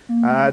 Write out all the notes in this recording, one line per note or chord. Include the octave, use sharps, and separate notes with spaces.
A#3
A3